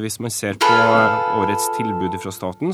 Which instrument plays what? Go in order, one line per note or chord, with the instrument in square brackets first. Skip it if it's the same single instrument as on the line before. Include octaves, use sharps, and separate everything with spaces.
[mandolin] F4 G#4 A4 B4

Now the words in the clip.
hvis man ser på årets tilbud fra staten,